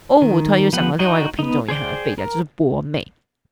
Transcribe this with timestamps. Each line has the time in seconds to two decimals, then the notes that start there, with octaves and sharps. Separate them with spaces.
0.22 D#3
0.73 F3 B3 G4 F#5
0.99 D#4 F#4 D#5 G5
1.39 B3 D#4
1.69 G#4 C5 D5 G5
2.18 A#4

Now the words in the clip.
哦，我突然又想到另外一个品种也很爱吠叫，就是博美。